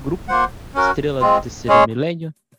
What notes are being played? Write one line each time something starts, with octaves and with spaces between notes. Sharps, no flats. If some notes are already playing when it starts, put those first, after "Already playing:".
A#3 F4 C5 F#5
C#4 F#4 A#4
G#3 C4 F4
G#3 C#4 G#4 C#5